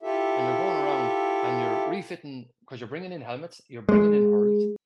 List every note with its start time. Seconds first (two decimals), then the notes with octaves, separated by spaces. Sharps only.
0.03 E4 F4 G4 A4 E5
3.89 G#3